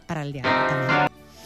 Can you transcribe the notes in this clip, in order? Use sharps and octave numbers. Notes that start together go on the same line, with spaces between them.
C3 F3 C4 D#4
D3 F#3 D4 F4